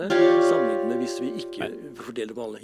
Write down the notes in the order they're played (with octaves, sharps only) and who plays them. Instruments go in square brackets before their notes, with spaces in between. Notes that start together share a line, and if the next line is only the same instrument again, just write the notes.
[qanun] F4 G4 C#5 D5